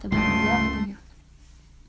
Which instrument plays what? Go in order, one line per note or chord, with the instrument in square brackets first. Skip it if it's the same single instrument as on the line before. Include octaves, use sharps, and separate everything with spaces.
[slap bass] C#2 G2 C#3 [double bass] A3 [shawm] C6